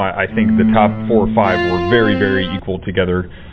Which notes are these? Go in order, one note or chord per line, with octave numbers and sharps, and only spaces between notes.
A2
F4
C4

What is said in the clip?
I, I think the top four or five were very, very equal together.